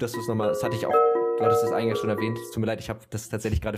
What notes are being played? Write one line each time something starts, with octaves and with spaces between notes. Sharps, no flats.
F4
G#4 C5
F4
A#4 D5 F#5
F4
A#4 D5 F#5
F4
G#4 B4
F4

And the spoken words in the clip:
dass du es nochmal, das hatte ich auch, du hattest das eigentlich schon erwähnt, es tut mir leid, ich habe das tatsächlich gerade